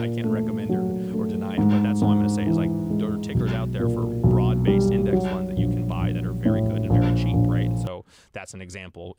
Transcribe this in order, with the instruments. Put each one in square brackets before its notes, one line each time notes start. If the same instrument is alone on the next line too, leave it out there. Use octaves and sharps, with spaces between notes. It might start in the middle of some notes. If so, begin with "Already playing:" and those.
Already playing: [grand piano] A#2
A3
F#3
A3
G#2
G#2
E3
G#3
B1
A#2
B1
G3
F#3
A#1
A#1
A2
A#1
A#1